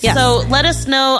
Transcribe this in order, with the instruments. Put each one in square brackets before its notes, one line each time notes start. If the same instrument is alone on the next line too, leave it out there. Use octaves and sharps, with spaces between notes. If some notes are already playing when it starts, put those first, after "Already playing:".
[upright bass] A#1